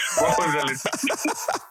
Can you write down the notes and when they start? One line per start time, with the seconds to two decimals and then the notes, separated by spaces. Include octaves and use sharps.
0.17 E5
0.23 D#5
0.28 A5